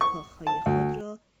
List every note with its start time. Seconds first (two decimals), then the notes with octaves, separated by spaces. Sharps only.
0.01 C#6
0.47 A5
0.66 D2